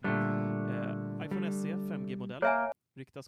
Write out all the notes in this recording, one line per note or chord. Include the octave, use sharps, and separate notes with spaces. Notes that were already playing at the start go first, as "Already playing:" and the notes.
A#2 D3 G3 A3
G3
A#3 C#5 E5 G#5